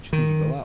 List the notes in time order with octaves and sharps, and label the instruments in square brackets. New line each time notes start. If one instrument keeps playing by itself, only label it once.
[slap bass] D#3